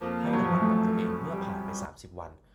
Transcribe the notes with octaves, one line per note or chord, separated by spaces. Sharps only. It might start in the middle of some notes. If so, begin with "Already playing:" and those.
Already playing: F2 F3 A#3
G3
F#3
F3
F#2 F#3
A3
G3